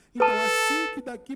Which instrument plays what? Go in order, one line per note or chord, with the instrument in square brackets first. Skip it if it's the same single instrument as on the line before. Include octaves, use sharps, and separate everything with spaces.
[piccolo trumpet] A4 [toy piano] B4 A5